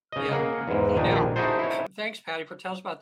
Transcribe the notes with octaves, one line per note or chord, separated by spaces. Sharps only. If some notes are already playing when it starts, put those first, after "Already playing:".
C#3 D#5
A#3 G#4 F#5
E2 G#2
A#1 D#3 D4 G#5
D#4 E4 F#4 G#4 A4 C5
E4 C#5